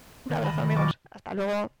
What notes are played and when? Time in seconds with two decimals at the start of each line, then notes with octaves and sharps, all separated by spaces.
0.28 D3 D#3 A#3
0.44 D#5 A5 B5
0.58 F1 D#3
0.75 B1 A#3 C#6 D6 A6 D7